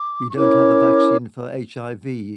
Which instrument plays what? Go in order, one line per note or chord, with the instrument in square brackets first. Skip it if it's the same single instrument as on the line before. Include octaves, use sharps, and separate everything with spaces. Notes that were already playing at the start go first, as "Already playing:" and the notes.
Already playing: [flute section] D6
C#6
C#4 E4 A#4 C#5 D6